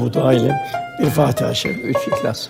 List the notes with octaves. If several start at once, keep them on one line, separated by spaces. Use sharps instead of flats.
E4
F4
G5
F5
D#2
D#5
C7
C#5
C#5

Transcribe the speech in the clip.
bu dua ile bir Fatiha-i Şerif, üç İhlas